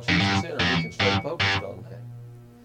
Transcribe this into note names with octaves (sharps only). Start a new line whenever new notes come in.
F2
G2
F2
G2
G2